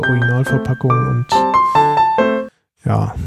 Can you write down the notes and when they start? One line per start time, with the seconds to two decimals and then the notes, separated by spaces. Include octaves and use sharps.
0.03 C3 G6
0.22 G6
0.46 A3 C4 G6
0.90 D3 D6
1.32 G3 C4 A5
1.54 C6
1.75 D3 A5
1.97 A5
2.18 A3 C4 C5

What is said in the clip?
Originalverpackung und ja,